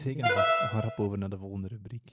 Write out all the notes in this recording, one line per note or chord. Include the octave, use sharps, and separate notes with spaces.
F5
B4
E5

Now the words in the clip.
Zeker en vast. Rap over naar de volgende rubriek.